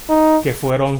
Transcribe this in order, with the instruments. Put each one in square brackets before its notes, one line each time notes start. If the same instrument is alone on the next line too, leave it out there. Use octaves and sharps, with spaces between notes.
[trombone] D#4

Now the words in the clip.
que fueron